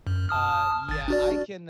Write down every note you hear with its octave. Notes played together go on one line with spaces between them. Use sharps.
F#2
A5 D#6 F6
G#1 A6
D4 F#4 D5